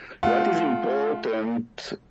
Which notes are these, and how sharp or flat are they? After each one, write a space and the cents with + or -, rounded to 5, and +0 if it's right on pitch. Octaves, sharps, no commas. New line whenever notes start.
A3 -40 F4 +0 F#5 +0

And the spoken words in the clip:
what is important,